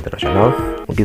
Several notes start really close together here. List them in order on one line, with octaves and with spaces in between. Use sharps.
F4 D#5 A#4 E4 G#4